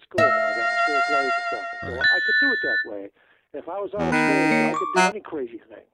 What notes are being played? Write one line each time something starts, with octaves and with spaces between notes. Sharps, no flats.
E5 F5 A#6
F#6 A6
E2
D#3 B3 B5 F#6
C#4
A#3 C#5 C#7
C#6 D6
F#3 E5 C7